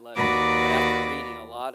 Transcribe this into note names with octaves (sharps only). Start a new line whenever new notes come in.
D#2 F#4 B4 D5 D6 A#6